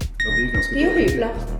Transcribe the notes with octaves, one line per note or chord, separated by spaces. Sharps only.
A#6